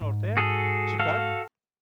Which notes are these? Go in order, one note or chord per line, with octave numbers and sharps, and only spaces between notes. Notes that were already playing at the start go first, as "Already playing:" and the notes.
G#2
F#4 G#4 A4
F#4 A4 F5